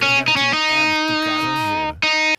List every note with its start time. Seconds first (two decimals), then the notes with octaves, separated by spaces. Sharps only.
0.03 C#4
0.28 D#4
0.36 C#4
0.53 D#4
2.03 D#4